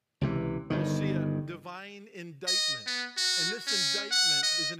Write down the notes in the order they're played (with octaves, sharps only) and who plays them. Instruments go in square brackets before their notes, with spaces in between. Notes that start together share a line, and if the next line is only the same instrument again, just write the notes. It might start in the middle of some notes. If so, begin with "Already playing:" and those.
[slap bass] C#2 C3 E3
G1 G2 D#3
[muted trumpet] D#5
B3
F#4
C#4
F#5
D#5